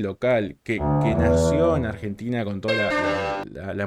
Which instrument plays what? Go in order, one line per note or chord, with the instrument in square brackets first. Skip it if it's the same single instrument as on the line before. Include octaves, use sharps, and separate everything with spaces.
[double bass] D2
E2
[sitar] C5
D4
G2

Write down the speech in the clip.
local, que, nació en Argentina con toda la,